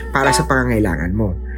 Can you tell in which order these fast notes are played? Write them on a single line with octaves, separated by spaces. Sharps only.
D#5 A5 F#4